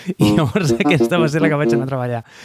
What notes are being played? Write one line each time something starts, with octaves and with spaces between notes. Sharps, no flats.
G#2
A#2
D3
A#2
A#2
G2
A#2